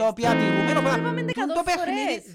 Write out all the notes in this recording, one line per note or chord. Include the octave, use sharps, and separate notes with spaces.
E3 A3 C4 D#4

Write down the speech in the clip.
τα οποία τηρούμε. Σου Οπότε το είπαμε τούτο δεκατό παιχνίδι φορές.